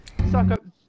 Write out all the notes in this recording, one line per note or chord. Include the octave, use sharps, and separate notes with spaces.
F#2